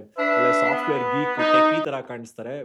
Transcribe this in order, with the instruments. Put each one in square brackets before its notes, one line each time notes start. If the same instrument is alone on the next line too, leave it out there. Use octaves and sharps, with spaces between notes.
[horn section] D4 B4 E5
B3
D#4